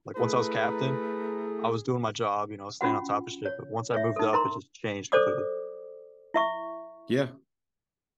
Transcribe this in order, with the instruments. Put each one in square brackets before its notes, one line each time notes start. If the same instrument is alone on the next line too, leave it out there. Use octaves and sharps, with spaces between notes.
[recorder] A3 [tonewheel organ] E4 A4 A#5 [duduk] G#4 [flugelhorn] B4
[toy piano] C#4 F4 F#4 F#5
C#5
C#5 E5
D#4 A4
E4 A#4 A#5 C6
A4 C5 D5 D6 D#6
E4 E5 C#6